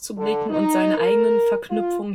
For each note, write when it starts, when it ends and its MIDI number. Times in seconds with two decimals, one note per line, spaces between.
0.17 0.43 50
0.50 0.97 63
0.98 1.58 70
1.70 1.98 65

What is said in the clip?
zu blicken und seine eigenen Verknüpfungen